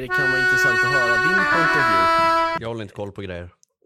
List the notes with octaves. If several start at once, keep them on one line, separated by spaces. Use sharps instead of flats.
F#4
D4
E4
F#4
E4